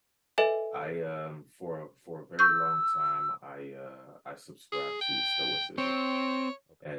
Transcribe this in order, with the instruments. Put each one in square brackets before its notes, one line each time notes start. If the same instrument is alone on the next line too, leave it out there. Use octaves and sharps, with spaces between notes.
[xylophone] A4 B4 D#5 E5 G#5
[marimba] C#6 G6 [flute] E6
[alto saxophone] G#4
G5
[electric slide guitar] C4 [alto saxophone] C#5